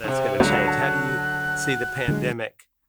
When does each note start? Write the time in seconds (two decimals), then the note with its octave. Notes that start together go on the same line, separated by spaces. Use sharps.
0.04 G#2 C3
0.40 C#2 D3 F#3 F#6
0.67 A5
2.08 D3 F#3 G#3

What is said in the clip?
that's going to change. How do you see the pandemic